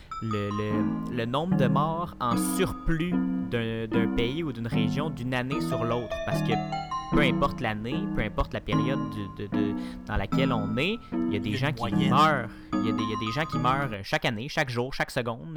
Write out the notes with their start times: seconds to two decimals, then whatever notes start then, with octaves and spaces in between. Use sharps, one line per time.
0.11 E6
0.31 D#6
0.51 C6
0.71 E3 A3 C4 D#4
1.51 D#3 G3 D#4
2.31 F#3 C4 D#4 D#6
3.12 F#3 C4 E4
3.92 G3 C4 E4
4.72 D#3 G3 B3
5.52 E3 B3 E4 D#6
5.72 E5
5.91 D#5
6.11 E5
6.32 D#3 G3 D#4 E5
6.52 F#5
6.72 G5
6.91 C6
7.12 D#3 F#3 B3 E4
7.92 E3 G3 D#4
8.72 D#3 A3 C4 D#4 C6
9.52 F#3 B3 D#4
10.32 E3 A3 C4 E6
11.12 F#3 B3 E4
11.92 E3 G3 D#4
12.73 G3 B3 D#4 D#6
12.99 C6
13.14 C6
13.27 D#6
13.52 D#3 A3 D#4 D#6